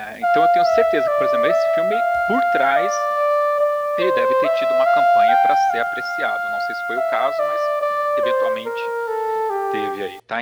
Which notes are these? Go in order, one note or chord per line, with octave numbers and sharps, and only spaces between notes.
F5
E5
D5
E5
F5
D5
D5
C5
E5
F5
G5
F5
E5
D5
D5
C5
A#4
A4
G4